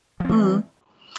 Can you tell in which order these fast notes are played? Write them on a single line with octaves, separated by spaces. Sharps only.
F3 C4 E3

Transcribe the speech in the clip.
Mm.